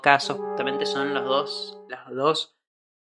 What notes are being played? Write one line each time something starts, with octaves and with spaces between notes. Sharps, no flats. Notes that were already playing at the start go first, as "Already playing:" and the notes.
G3 G#4